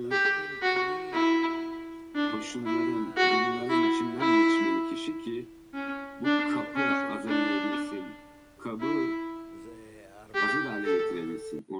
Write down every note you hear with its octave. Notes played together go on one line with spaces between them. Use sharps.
G4
F#4
E4
D4
E4
F#4
E4
E4
C#4
D4
C#4
D4
E4
G4
A4